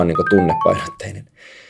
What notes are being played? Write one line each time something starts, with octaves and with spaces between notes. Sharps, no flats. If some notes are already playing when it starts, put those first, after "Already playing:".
D#6
G6
G5
A5
C#6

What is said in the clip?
on niinku tunnepainotteinen.